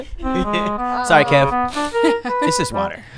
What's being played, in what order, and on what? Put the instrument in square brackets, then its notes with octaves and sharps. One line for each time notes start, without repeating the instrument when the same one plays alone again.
[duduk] C4
G#3
B3
G#3
C#3
B3
D4
A#4
B4
G3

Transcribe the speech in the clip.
Sorry, Kev. It's just water.